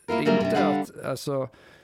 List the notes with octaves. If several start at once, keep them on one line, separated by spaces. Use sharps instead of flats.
A#3 E4 F4 A#4
F#3 G3 A#3 G#4 A#4 E5
C3 G3 D4
D3 G3 D4 F4 F5 F#5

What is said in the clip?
inte att, alltså,